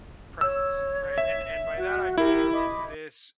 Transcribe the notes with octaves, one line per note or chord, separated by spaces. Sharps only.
C#5 E6
E5
F#4 F#5
E4 G4 A#4
D#5 B5 D6